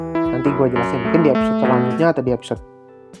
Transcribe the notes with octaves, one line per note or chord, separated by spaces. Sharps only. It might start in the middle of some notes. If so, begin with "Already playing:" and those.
Already playing: E3
E4
F#2
F#2
A3
A3
B2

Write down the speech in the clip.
Nanti gue jelasin mungkin di episode selanjutnya atau di episode